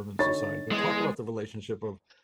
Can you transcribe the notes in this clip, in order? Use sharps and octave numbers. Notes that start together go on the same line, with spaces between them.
D3 D#4 C#5 B5 A6
E2 G#3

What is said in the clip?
urban society. But talk about the relationship of